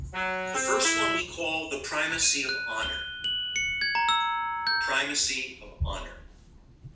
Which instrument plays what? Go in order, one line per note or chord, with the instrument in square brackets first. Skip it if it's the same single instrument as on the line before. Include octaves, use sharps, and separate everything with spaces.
[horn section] F#3
C4
E4
[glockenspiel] D#7
F#6
G7
F#7
C#7
G#6
A#5
E6
G6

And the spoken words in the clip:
The first one we call the primacy of honor. The primacy of honor.